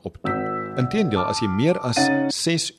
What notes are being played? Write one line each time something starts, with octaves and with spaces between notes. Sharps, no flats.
G#1 E6 G6 B6
A5 D6 F6
C#3 C#4 D#4 F#5 A6 D#7